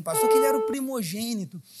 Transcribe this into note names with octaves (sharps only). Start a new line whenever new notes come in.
A4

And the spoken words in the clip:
pastor, que ele era o primogênito.